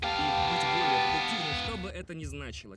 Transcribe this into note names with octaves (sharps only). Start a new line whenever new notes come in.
B3 G4 F5 G5 A5